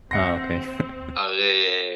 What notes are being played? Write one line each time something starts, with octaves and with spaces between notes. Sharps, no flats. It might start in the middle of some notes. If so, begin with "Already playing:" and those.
D#2 C4 E5 F#5 C6 A#6 C#7